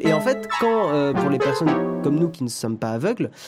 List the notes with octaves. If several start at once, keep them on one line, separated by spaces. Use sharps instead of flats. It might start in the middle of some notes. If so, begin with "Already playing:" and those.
G#3 A4 E5 B6
G#5 A#5 B5 C#6 E6 A6
A2 F#3 F4 G4
G#4 A4 B4 C5
F3 B3 D#4 E4 G4 C#5